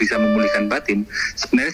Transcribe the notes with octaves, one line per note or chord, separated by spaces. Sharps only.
D5
D5